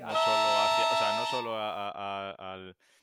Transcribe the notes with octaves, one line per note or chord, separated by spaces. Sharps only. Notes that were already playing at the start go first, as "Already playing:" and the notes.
E5 A5 A#5